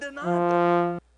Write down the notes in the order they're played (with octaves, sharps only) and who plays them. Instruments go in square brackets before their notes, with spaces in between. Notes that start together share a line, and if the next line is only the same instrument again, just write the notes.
[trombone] F3